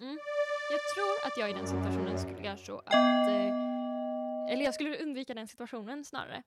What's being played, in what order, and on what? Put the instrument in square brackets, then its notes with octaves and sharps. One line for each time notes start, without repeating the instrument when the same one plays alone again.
[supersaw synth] D5
F#2
[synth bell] B3 D#5 G5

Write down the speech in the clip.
Mm. Jag tror att jag i den situationen skulle göra så att eh, eller jag skulle undvika den situationen snarare.